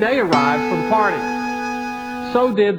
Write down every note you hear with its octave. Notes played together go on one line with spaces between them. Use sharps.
B3 A4 G#5